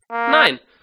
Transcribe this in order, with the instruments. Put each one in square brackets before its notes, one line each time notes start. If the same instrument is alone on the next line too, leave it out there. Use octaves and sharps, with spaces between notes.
[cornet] A#3